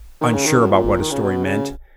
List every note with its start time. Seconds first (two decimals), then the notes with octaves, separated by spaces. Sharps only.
0.21 D#3
0.33 C#3
0.46 D#3
0.58 F#2
0.70 A#2
1.01 D#3
1.11 C#3
1.20 B2
1.44 C#3